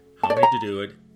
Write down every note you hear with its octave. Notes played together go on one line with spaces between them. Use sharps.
A5
D5
C#5
A#5